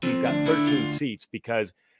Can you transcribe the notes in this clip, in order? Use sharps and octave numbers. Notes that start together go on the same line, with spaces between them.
F3 C4
D2 D4
D3 E4
D2 F4